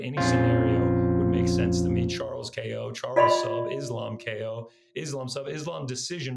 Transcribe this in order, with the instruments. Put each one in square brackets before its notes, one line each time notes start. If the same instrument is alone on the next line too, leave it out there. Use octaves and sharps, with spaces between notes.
[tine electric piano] A#1 F2 C#4 F4 C5
[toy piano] F4 D5 D#5 B5 C6